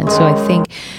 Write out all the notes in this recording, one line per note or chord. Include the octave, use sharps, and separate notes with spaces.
F#2 D#3 G#3